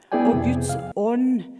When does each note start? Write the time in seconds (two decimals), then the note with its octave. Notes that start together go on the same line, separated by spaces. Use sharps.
0.12 B3 E4 G#4 D5 G5 G#5
0.33 F2 C3
0.69 F5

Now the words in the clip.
og Guds ånd